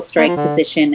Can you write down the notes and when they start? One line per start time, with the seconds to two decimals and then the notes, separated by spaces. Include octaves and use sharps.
0.18 A#3
0.27 F3
0.37 D3